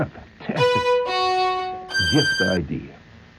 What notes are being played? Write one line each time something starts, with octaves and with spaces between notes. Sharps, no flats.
B4
F#4
G6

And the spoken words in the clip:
a fantastic gift idea?